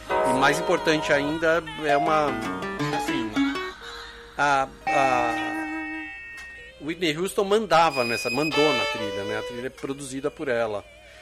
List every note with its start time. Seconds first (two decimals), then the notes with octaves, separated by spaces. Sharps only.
0.10 F#3 G#3 D#4 B4
1.89 F5
2.06 G#3
2.28 A2
2.45 F#2
2.62 G3
2.79 D3
2.93 G#5
3.08 E4
3.36 C#4
3.55 F#4
4.87 D#4 G5 A#6 C#7 E7
7.91 D#7
8.51 A4 D5
9.00 B4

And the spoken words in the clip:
e mais importante ainda é uma assim a, a Whitney Houston mandava nessa mandou na trilha, né? A trilha é produzida por ela